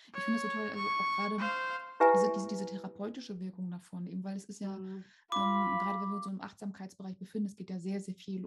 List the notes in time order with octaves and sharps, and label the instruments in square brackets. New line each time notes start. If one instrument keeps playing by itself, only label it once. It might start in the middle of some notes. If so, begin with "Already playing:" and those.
[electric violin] C#5
C#6
C5 F5
[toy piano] E4 G4 B4 E5 G#5
[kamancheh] F4 [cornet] B5 [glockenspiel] D6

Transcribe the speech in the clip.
ich finde es so toll, also auch gerade diese, diese, diese therapeutische Wirkung davon, eben weil es ist ja, mhm. ähm, gerade wenn wir uns so im Achtsamkeitsbereich befinden, es geht ja sehr, sehr viel